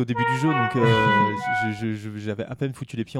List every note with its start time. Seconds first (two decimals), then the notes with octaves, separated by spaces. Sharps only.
0.15 A#4
0.46 F#4
0.78 B4
1.41 F#5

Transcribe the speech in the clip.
au début du jeu, donc euh, je- je- je- j'avais à peine foutu les pieds